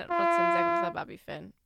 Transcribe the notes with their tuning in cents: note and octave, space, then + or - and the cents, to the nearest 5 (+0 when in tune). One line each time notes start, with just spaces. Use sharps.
F4 -45